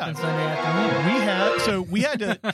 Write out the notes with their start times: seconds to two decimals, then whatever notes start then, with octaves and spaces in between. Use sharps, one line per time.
0.12 B3 F4 A#4 C5
0.48 B3 E4 F5 G#5 A#5 C#6
0.86 C5 F5 G#5
1.32 F4 A#4 C5 D5 F5 E6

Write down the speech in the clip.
happened Sunday afternoon? We had so we had to.